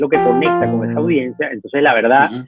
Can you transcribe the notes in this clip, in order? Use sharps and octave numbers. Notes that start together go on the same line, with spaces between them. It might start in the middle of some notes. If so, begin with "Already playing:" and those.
F3 G4
F4
A#2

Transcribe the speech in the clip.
lo que conecta con esa audiencia, entonces la verdad